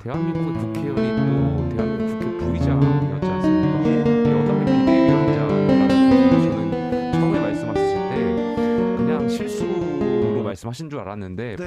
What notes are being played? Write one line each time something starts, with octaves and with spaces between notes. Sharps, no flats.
E3
E3
A2
E3
A3
C#3
E2
F3
A3
A3
F3
E2
C#3
D3
D3
F#3
D#4
D3
A#3
A#3
D3
G3
C4
E4
D3
D3
G3
C4
C4
B3
E3
E3
B3
B3
E3
D4
D4
G4
F#3
A#3
D4
A#3
F#3
A#3
A#3
G#3
F3
F3
G#3
A2